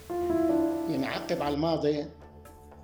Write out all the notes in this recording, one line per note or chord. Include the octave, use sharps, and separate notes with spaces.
F4
E4
D4